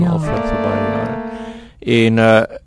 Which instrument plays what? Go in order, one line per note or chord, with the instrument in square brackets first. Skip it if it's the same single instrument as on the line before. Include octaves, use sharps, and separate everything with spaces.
[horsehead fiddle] A3 A#3 [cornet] D5